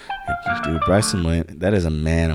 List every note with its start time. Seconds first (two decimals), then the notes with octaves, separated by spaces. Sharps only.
0.09 G5
0.28 F5
0.45 D3 F3 A#3 F5
0.63 E5
0.76 E5
0.82 D5
1.00 D3 F3 A3